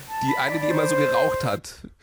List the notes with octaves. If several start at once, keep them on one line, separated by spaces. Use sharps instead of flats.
A5
B5
D5
D5
C5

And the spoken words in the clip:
Die eine, die immer so geraucht hat,